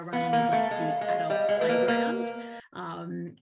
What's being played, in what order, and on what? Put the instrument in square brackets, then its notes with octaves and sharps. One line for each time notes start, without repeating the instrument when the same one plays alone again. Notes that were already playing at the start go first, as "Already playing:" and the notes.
[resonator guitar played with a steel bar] B3 [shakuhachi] F5
[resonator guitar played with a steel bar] A#3
A3
G#3
G#3
[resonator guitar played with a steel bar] G3 [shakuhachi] D#5
[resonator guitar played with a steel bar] G#3
[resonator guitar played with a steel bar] A3 [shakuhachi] B4
[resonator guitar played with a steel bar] A#3
A#3